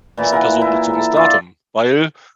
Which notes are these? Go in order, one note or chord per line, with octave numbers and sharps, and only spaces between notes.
A#2 E3
A#4 F#5 G#5
E4
A4
D3 F4 E5 D6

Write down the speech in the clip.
ist ein personenbezogenes Datum, weil